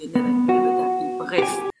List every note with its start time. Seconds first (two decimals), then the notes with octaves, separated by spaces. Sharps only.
0.15 B3
0.49 F#4
1.38 G4 G#5